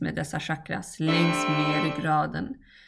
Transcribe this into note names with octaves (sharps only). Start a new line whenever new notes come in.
G3 A3 C4 D4 E5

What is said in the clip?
med dessa chakras, längs med ryggraden.